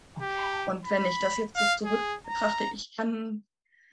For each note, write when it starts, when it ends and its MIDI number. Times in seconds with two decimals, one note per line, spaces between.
0.22 0.69 67
0.85 1.45 83
1.56 1.74 77
1.85 2.16 68
2.27 2.71 82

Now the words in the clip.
Okay. Und wenn ich das jetzt so zurück betrachte, ich kann